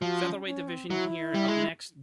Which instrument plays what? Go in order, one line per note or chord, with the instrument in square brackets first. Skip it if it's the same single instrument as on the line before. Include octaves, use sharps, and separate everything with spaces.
[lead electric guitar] F3 [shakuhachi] F#4
[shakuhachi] C#4
C#4
C4
[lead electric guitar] F#3 [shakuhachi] E4
[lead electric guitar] G3
G#3